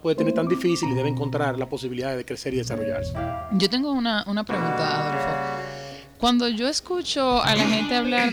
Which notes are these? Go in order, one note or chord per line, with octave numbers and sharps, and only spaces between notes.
A3 A#3 C#4 E4 C5
C4 D6
B2 C4 A#5
B1 B2
G#2 A#3 D4 C#5
G#1 E2 B2
E4 G4 F5
D2 B2 G3 A#3 F#4
C#3
C#3 G#3
G#5
D4
C5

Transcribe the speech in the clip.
puede tener tan difícil y debe encontrar la posibilidad de crecer y desarrollarse. Yo tengo una, una pregunta, Adolfo. Cuando yo escucho a la gente hablar